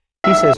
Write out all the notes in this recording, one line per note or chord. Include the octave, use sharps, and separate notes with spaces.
E5